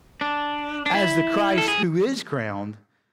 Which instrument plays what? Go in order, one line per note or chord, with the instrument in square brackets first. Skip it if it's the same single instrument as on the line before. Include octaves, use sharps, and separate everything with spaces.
[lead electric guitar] D4
D4
E4
A4
G#4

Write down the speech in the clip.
as the Christ who is crowned